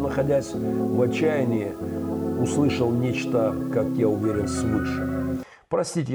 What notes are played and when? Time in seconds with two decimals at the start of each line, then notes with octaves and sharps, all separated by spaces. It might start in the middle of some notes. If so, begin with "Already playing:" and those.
Already playing: D#2 C#3 G#3 C4 E4 G#4
0.54 A2 F#3 A3 C4 F#4
1.12 A4
1.17 E4 G#4
1.80 F#2 E3 A3 C4 F#4
1.91 E4 G#4
2.01 E4 G#4
2.12 F#4 A4
2.76 E4 G#4
3.08 C3 E3 C4
3.39 F#4
3.49 A4 C#5
3.60 A4 C#5
3.71 A4 C#5
4.03 E4
4.13 F#4
4.23 C#5 E5
4.34 E2 C3 F#3 C4 F#5
4.44 E5
4.55 D#5 F#5
4.97 C#5 E5
5.08 C#5 E5
5.19 C5 D#5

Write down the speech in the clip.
находясь в отчаянии, услышал нечто, как я уверен, свыше– Простите,